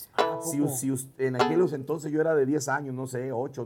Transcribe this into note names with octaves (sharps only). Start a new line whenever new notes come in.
E3 A4 B4
B3 G#4 A4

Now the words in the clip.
Ah, si, si, en aquellos entonces yo era de 10 años, no sé, 8 o